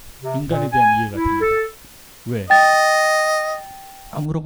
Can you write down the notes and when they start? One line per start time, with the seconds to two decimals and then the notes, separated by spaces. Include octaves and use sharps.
0.21 C3
0.48 A#2
0.72 G#5
1.14 E4
1.41 A4
2.50 D#5 G5 A6